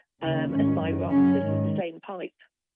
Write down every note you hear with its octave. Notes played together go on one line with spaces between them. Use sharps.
D#2 C#3
G#2 D#3 C#4
F#2 D#3
F#2 C#3 C#4
G#2 D#3